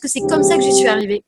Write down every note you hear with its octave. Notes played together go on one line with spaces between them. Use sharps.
D#2 C#3 F3 G#3 D#4 G4
C3 G3 C4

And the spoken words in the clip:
que c'est comme ça que je suis arrivée.